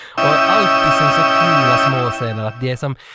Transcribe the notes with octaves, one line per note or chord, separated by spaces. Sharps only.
C#4 E4 D#5 E5 G5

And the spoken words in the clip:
Och alltid som så coola småscener, att de är som,